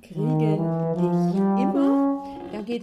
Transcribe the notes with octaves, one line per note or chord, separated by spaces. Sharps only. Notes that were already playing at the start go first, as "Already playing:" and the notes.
D#3
E3
F3
G3
C#4